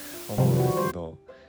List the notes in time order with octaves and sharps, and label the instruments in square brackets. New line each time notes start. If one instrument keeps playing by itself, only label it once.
[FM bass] C3 [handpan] D#3 F3 G3
[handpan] F#4 B4
G3 C5